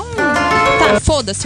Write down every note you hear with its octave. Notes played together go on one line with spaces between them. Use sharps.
D4
F4
A4
C#5
G#3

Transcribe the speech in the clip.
um. Tá, foda-se,